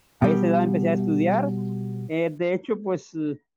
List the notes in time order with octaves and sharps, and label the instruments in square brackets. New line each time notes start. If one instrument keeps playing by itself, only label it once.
[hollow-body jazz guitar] B2 G3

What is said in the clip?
A esa edad empecé a estudiar. Eh, de hecho, pues